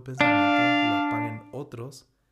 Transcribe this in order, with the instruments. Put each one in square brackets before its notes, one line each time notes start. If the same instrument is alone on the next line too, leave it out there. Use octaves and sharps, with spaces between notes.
[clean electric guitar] D4 [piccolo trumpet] F5